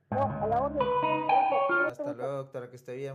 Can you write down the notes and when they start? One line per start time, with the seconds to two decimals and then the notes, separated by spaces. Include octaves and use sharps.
0.12 G#2
0.30 C#2
0.80 B4
1.03 D#4
1.29 G5
1.52 C#5
1.69 F4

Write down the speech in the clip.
No, a la orden. Gracias. Hasta luego, doctora, que esté bien.